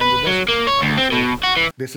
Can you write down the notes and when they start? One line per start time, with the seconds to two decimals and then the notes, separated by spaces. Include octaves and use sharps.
0.01 B4
0.27 F#3
0.49 A#3
0.67 C#5
0.82 D2
0.97 C4
1.12 B2
1.43 F#4
1.57 E3